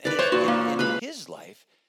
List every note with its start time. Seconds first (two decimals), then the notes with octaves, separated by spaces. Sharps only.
0.05 B4 D5
0.19 C5 C#5
0.32 A#2 F#4
0.48 A#3
0.79 C#2 B4 F5 B5